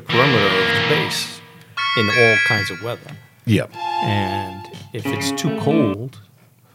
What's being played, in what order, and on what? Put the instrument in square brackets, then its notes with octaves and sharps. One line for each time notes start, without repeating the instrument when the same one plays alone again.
[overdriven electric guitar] E3 A#3
[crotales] C#6 F6 A6 B6 C#7
G#6 A6 C#7 D7
B6
[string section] F4 F5 G#5 A5
[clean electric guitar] C#3
A3
D3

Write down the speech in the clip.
perimeter of the base in all kinds of weather. Yeah. And if it's too cold,